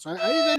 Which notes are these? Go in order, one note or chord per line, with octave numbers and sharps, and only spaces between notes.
E5